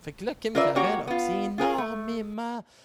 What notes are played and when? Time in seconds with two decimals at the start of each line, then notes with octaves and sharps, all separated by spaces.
0.55 F4 A#4 B4 D5 E5
0.76 A#3 F#4 G4 C#5
1.07 B3 F4
1.58 F4 G#4 A#4
1.78 A3